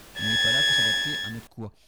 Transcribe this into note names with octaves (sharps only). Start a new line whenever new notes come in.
G#6 A6